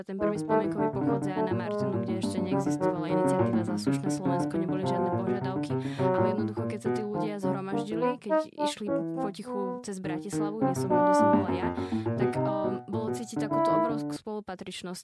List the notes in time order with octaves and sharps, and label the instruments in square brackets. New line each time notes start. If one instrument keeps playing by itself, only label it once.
[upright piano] E3 [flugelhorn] G#3
[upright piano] D#3
[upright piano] D#3 [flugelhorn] A3
[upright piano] E3
[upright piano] D3 [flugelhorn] A3
[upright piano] C3
D3
[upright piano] C#3 [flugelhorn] A#3
[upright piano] D3
[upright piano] D3 [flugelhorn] A3
[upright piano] A#2
[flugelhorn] G#3
[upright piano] C3
A#2
A2
G2
G2
[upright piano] C#3 [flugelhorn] G3
[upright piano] D3
[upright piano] D#3 [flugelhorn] F#3
[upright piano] D#3
[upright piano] D#3 [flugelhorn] F#3
[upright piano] C#3
A#2
A2
G#2
C#3
D3
[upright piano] C#3 [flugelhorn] F3
[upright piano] D3
E3
D3
[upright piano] C3 [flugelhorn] F3
[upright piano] B2
A#2
B2
C3
D3
C3
C#3
[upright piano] C3 [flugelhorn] F#3
[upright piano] A#2
A2
A#2
B2
[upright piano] D#3 [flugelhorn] F3
[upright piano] C#3 [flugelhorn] F#3
[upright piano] D3 [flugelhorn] A#3
[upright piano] E3
[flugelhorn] B3
D#4
D4
[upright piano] E3 [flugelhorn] C#4
[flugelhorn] C4
B3
[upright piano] D#3
D#3
[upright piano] C#3 [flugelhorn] C4
[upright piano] C3
[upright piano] B2 [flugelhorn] D4
[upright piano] A2
G2
F#2
F2
F#2
A2
A#2
C3
B2
[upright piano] C3 [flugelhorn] D#4
[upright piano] B2
A#2
B2
D3
[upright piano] D3 [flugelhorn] E4
[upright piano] D#3
D3